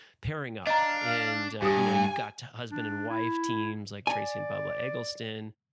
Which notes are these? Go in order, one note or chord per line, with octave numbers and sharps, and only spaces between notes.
D4 D#5 F5 A#5
G2 G4 G#5 D#6
D4
E4
D5 G#5